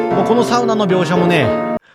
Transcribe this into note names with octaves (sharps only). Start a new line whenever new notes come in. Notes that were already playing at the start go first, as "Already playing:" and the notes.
Already playing: A#3 F4 A4
C2
C3
G3
D#3
A#1 F4 A4
A#2 D#4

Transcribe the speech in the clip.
もうこのサウナの描写もね、